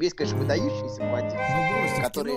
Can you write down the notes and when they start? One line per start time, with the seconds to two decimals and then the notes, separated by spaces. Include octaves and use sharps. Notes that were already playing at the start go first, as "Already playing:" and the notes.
0.20 G#2 F3 G#3 G4
0.57 C3 C5
1.00 E2 G#2 D4 D#5
1.36 C5 G5
1.71 C#3 G3 A#3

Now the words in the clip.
Есть, конечно, выдающиеся младенцы. Ну, бросьте, которые...